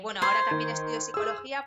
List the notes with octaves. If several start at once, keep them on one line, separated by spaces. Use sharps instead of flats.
C5 B5 G#6
D#3
G#4 E6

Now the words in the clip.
bueno, ahora también estudio psicología